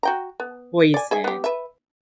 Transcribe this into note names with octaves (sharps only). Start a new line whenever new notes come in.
F#4 G5 A#5
B3
D5 G#5
G#4 E5 G#5
B3 G4
B4 E5